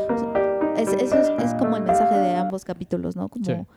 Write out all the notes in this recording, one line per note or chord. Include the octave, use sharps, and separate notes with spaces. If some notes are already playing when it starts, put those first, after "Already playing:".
Already playing: G3 D#5
A#3
G4 D5
D#4
G3
D4 D#5
A#2
A3
G4 F5
D4